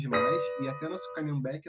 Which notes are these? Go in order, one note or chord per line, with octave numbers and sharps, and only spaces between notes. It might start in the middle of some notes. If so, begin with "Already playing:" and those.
B4 D5 D#6 A#6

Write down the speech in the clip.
demais, e até nosso canhambeque